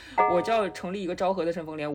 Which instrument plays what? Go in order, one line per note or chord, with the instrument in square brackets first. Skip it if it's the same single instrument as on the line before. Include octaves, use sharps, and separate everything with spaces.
[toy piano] G#4 D#5 F#5 A#5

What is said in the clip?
我就要成立一个昭和的神风连。